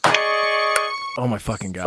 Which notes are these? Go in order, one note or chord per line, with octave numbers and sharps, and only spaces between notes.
G#4 D5 D#5 C#6 C#7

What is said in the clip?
Oh my fucking god!